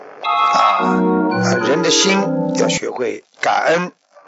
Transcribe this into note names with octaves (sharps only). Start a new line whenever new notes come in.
F5 G#5 A5 C#6 D#6 E6
F#3 A3 B3 D#4 F#4 A#4
A#2 F#3 F4 B4 G5 F#6
D4 E4 G#4 A#4 C#5
E3 F3 G3 C4 D4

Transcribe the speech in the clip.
啊，人的心要学会感恩，